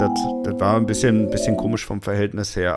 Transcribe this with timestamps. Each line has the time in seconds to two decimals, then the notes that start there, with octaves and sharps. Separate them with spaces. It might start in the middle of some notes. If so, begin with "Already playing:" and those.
Already playing: G#3 B3 E4 G5 G#5
0.10 F#5
0.24 B3 E4 C5
0.87 A3 C4 D#4 F#4
1.09 C5
1.18 C#5
1.29 D5
1.39 E5
1.50 F#3 A#3 D4 F4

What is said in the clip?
Das, das war ein bisschen, bisschen komisch vom Verhältnis her.